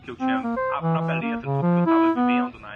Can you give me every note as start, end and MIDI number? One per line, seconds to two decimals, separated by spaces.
0.21 0.38 60
0.43 0.54 58
0.57 0.72 72
0.82 0.96 52
0.99 1.22 52
1.22 1.37 58
1.44 1.61 49
1.62 1.82 53
1.87 2.11 64
2.17 2.43 59